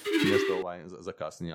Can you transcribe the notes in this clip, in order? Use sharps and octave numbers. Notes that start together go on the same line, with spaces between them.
G#4
E4
D4
F#4
G4